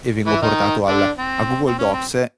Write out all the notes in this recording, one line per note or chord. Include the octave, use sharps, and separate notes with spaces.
E3 E4
D#3 D#4
D3 D4
C4
C4
C#4
C4